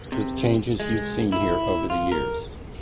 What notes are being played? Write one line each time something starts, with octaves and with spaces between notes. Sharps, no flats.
C3
G#3
E4
F4
A#4